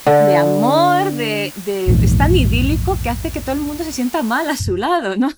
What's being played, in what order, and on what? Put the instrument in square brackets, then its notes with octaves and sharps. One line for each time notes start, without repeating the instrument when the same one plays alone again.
[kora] D3
[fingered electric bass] A#1 E2 G#2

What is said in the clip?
de amor, de, de, es tan idílico que hace que todo el mundo se sienta mal a su lado, ¿no?